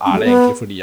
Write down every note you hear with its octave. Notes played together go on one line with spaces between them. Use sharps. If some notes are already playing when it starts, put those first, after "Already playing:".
C#4
G3
A4
B3